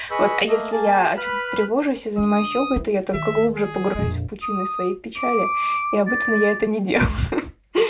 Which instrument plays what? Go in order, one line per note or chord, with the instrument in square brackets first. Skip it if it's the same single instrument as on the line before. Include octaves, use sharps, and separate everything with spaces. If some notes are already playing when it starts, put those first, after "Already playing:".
[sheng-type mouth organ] G#4 B4 D#5 B5 C#6 E6
A3 A#3 D#5
A#3 G#4 A5
B4 B5 F6 F#6
[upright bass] D3 [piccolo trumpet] D#6
[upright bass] E4
[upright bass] D#3 [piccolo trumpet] E5
[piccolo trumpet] G#4
[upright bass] A#1 F2
[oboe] D#6
D6
D5